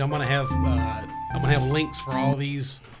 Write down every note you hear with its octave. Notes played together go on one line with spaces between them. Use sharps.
C5
D6
D6
E2 D3 C4 A5
C6
A5
C2 C3 E3 G5
G5
C6
C3 G3 C4 A5